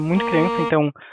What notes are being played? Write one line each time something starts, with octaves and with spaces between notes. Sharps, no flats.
A#3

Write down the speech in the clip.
muito criança, então